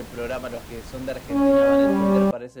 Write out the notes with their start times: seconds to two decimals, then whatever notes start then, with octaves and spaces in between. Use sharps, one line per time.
1.30 C#4
1.83 G3